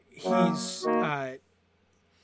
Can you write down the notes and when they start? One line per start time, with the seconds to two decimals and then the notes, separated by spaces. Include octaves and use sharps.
0.24 F#2 F#3 A#3
0.81 D#3 A#3 D#4 F#4